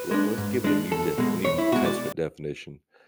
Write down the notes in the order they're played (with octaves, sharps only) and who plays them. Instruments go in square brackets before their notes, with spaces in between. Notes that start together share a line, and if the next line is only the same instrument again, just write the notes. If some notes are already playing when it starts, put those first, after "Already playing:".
Already playing: [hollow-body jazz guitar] B4
G#3 D4
G#2
G#3 D4
E2 A4
B2 G#3
E2 C#5
E4
B2 G#3 F#4
D5